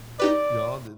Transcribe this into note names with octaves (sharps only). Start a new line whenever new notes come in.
D#4 G4 B4 D5